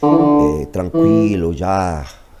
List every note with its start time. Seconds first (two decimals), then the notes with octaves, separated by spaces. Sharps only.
0.03 D3
0.11 E3
0.19 D3
0.94 E3